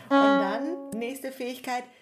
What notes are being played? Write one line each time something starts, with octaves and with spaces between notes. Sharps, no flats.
C#4